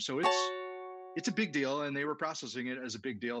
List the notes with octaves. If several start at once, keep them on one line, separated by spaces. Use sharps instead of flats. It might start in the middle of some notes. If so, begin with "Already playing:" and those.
F#4 C#5 A5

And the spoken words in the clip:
So it's it's a big deal and they were processing it as a big deal.